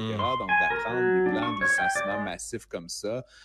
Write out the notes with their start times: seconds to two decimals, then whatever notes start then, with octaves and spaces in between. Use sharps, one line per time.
0.19 C6
0.49 G#5
0.70 A#4
0.89 F#3
1.26 D4
1.43 C#6
1.61 C#5
1.78 G5
1.95 D5
2.11 G#3